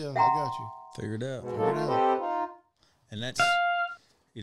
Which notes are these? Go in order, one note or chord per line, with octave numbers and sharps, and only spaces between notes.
E5 F#5 G5 A#5 C6
G#2 B2
D3 F#3 G#3 A#3 D#4 A4
A3 F4
C4 G4 A4 B4 C5 D#5
D#4 F4
F5